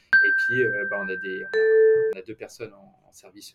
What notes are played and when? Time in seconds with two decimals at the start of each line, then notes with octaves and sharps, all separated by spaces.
0.13 G6
1.54 A4